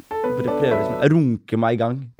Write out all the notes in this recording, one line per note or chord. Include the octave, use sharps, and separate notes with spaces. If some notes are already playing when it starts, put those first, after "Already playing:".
A4
B3 B4
D2 A4 D5
F#3 B4 E5